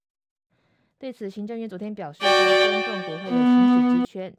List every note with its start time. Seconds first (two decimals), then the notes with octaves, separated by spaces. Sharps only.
2.22 F#4 D5 G5
3.29 B3